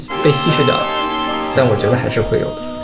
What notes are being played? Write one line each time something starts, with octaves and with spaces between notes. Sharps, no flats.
A#3 C#4 G4 A4 C6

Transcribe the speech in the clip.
被稀释掉了，但我觉得还是会有的。